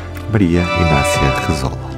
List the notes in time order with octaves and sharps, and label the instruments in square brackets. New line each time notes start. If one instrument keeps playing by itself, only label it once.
[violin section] D5 F#5 B5 D6 E6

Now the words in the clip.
Maria Inácia Rezola.